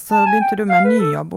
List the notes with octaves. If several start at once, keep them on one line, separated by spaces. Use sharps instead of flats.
A5
G#5
G5
F5
B4
A4